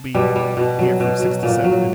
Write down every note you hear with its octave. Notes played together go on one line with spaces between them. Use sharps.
B2 G3
G3
B2
F#3
B2
F#3
A#2
F#3